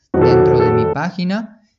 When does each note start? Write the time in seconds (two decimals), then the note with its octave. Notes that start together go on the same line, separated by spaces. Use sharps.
0.14 F2 D#3 F#3 F#4
0.21 A4
0.31 F#4
0.60 A4
0.67 F#4